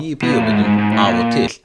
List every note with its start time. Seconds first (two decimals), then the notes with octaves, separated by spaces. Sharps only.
0.23 B2
0.32 A#2
0.41 A2
0.50 G#2
0.64 G#2
0.78 G#2
0.92 A2
1.05 A#2